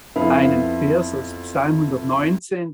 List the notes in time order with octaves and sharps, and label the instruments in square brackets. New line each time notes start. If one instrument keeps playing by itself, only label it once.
[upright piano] F2 B3 E4 F5 B5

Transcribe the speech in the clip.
einen Vers aus Psalm 119.